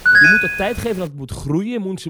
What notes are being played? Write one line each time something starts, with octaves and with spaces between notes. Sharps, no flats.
F#6
G#6
D#7